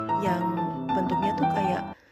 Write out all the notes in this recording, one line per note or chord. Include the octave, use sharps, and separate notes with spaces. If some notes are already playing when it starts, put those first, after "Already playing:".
Already playing: A2 E6
E3 A#5
A2 A#5
E3 A#5
E3 A5
C3
E2 A5
E2
A#5
G2 A5
E3
G5
G2 A5
G5
E3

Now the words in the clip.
yang bentuknya tuh kayak